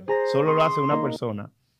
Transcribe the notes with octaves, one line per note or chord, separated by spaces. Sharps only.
G#4 C5 A#5 A#6
C6 D#6
A#3 D#4